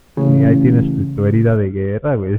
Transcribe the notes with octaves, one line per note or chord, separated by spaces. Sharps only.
A1 C#3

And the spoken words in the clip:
Sí, ahí tienes tu, tu herida de guerra, güey.